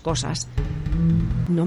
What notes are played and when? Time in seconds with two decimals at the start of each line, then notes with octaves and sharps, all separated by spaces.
0.09 B2
0.58 C#3
0.65 D#3
0.86 D#3
0.92 E3
1.10 G#2
1.20 A#2
1.31 B2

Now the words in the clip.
cosas. No